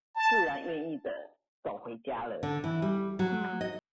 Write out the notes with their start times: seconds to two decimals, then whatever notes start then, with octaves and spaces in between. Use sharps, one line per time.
0.15 A5
2.43 D3
2.64 E3
2.82 G3
3.19 F#3
3.61 D#5